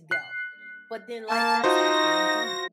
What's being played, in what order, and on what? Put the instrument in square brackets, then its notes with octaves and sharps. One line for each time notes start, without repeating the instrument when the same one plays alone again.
[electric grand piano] F#6 C7
[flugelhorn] A#3 [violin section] A5
[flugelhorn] D#4 [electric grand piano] F4 F#4 C5 [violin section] A#6